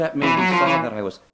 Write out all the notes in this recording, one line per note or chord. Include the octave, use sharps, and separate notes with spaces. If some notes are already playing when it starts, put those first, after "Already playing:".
E3
F#3
F3
E3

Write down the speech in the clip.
at me, he saw that I was